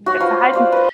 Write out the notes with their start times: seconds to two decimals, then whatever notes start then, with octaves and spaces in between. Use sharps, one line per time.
0.06 F#4 C#5
0.20 F4 B4 C5
0.53 C5 D5 F5
0.72 B4 C5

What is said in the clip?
mich dann verhalten.